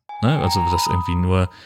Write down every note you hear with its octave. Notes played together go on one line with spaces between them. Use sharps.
G#5
G5
G#5
A#5
A#5
B5
D#6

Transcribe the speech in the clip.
Ne? Also, dass irgendwie nur